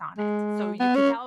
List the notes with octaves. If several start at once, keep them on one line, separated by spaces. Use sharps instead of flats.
G#3
B3
C#4